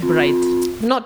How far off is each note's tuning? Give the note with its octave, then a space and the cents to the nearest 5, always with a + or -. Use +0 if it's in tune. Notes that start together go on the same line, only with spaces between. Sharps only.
C4 +0 F4 +25